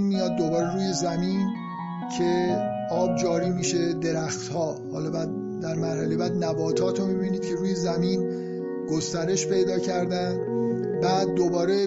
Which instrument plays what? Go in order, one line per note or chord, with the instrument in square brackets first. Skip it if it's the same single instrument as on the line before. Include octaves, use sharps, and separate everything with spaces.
[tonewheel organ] A#3 D#5 F#5
F#3
F#5
C#3 F5 G#5
C#4
C#4 G#5 B5
A#3 G#5 B5
F3 A#5 C#6
F3 G#5 B5
B3 F#5 A#5
G#3
A#2 D#5 F#5
A#2
A#3 C#5 F5
F3
C#3 F#4
F#4
C#4
C#4
F#3
A#2
A#2
C#4
G#3
A#2
A#2
C#4 G#4
A#3
B2
B2
B3 F#4 A#4
G#3
F3
F3
F3
B3
F3
B3
C#4
F#3
D#3
D#3
B3
F#3
B2
B2
G#4
A#3 F#4 A#4
F#3 F#4
G#4
D#3 F#4 A#4
C#4 F#4 A#4
C#4 F#4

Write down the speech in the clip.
میاد دوباره روی زمین که آب جاری میشه درخت ها حالا بعد در مرحله بعد نباتات رو می‌بینید که روی زمین گسترش پیدا کردن. بعد دوباره